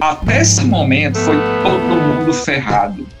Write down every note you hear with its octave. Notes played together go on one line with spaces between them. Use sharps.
G#2 F3
A3 B3
B3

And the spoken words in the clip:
Até esse momento foi todo mundo ferrado.